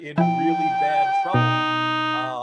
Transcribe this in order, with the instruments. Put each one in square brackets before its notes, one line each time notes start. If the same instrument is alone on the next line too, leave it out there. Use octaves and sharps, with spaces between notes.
[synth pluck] F3 E4 [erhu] G5
[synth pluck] B2 [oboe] D#4